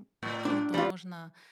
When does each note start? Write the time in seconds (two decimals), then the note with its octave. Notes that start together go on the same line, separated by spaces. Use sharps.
0.23 A2
0.45 D4
0.74 E2 F3 G3 F4 D5